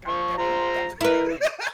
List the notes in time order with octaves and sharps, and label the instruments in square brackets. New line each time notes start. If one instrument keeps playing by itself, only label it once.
[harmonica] F3 C#6
F4 C5 A#5
[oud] E4 B4 [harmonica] A#4